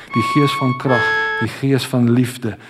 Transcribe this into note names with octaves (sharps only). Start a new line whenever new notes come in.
C#6
A4 G#6